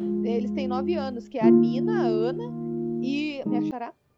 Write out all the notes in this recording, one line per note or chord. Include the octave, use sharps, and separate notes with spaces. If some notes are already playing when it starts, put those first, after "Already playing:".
Already playing: F2 G#3 F4
D#3 A#3 F4
D#3 G#3 D#4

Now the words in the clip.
Eles têm nove anos, que é a Nina, a Ana e. Me achará?